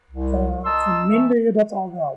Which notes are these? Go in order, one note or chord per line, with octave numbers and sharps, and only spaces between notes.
C2
D#5 A5 A#5 C6 D#6 E6
E3 A3 E5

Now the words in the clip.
uh, eh, verminder je dat al wel.